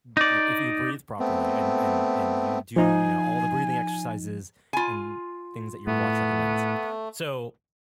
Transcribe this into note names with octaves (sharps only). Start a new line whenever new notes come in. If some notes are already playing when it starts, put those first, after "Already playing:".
D#4 D5
A3 B3 C4
F3 D#4 G#5
F4 G#5
A2 A3 B3